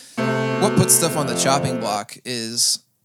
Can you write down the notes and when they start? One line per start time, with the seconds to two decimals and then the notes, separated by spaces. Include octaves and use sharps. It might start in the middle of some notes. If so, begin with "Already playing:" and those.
0.17 C3 A3
0.51 B2
1.11 F2